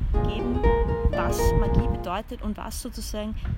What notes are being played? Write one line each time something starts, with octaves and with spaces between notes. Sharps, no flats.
A#2 F3 G#3 G#4
G4
G#4
A#2 F3 G#3 A#4
A#4
A#2 F3 G#3 D5
G#4
A#4
A#2 F3 G#3